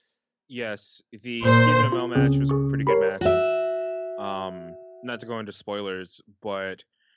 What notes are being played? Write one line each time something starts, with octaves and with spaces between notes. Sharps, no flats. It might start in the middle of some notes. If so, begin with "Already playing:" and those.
A#2 C5
F4
C#2 C#3 C4 C#4 G#4
G#4 C#6
G4 A#4 C#5 B5 C7
F#4 E5